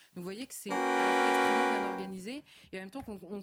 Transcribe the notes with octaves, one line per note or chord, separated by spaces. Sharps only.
A#3 C#4 F#4 B4 G5